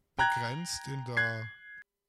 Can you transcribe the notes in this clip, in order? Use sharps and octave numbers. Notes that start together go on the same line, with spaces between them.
G5 A#5 F#6 G#6
F#6 G#6 C7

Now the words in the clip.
begrenzt in der